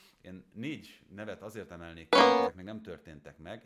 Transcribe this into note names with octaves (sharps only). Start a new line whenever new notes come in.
A#3 B3 C#4 B4